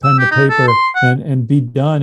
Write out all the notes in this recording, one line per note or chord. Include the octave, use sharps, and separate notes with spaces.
E6
G4
D#4
A4
C6
F#5